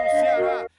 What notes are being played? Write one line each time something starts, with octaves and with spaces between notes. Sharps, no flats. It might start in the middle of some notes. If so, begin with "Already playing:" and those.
Already playing: D#5 F5
D4
F#4 A#4